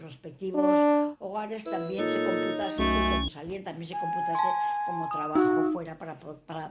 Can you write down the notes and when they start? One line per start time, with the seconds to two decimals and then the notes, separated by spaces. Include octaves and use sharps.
0.55 D4
1.66 E4 B4
1.99 A#2 D#4 A4 C#5
2.78 C2 F#2 A3 C#4 G#5
3.93 G#5
4.35 A5 C6
5.11 D#6
5.35 D#4 F#4